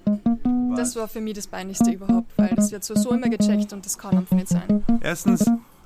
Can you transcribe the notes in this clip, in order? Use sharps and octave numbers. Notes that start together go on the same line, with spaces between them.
G#3
A#3
B3
A#3
A#3
G#3
A#3
G#3
G#3
A#3
A#3
G#3
F#3
F#3
F3
G#3
A#3
A#3
G#3
A#3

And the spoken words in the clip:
das war für mich das Peinlichste überhaupt, weil das wird so immer gecheckt und das kann einfach nicht sein. Erstens,